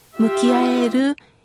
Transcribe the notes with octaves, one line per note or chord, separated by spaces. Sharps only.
F4 G4 E5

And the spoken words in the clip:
向き合える